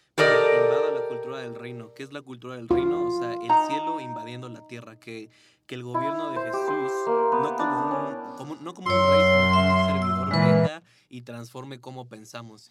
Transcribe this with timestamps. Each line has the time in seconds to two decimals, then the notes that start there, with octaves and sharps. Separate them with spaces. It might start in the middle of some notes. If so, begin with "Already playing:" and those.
0.18 G4 A4 A#4 D5 D#5
2.71 F4
3.49 D#4 A#5
5.94 E4
6.36 C5
6.53 G4
6.68 C6
7.07 A#3
7.32 B3
7.59 D4
7.91 C#4
8.86 F#2 C#5 C6 E6
9.53 E5
10.02 E6
10.31 A#2 E3 G#3 B4